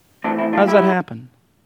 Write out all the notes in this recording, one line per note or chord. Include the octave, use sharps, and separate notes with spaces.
E3 A3 C4 D4
C4 E4
D4 F4
E4 G4